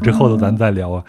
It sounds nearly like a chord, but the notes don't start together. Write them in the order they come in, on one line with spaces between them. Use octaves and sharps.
A3 A#3 C#4